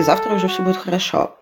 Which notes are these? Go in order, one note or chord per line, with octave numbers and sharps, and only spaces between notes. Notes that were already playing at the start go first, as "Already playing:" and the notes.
Already playing: A4
F#4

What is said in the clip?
завтра уже все будет хорошо.